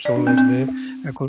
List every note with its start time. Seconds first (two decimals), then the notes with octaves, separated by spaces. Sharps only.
0.05 D5
0.16 D4
0.27 C4
0.38 C4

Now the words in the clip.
són les de eh,